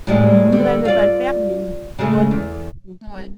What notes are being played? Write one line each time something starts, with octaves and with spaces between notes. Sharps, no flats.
A2 G3 G#3
D3 G3
F4 D5
C#3 G#3 A3
E2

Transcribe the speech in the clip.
il voudrait ne pas le faire, mais il doit le faire. Donc, Ouais.